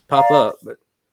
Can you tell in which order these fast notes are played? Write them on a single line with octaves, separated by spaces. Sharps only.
F5 A#5 D5